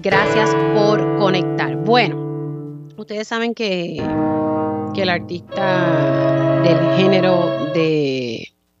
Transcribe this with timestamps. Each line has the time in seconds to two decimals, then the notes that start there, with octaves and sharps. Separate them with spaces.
0.12 D3 E3
3.99 G#2 B2 D#3
5.52 C#3 E4 C#5 D#5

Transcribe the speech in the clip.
gracias por conectar. Bueno, ustedes saben que, que el artista del género de